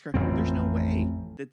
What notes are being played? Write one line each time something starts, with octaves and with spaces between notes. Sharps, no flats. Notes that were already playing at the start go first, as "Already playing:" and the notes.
A1 F2 C4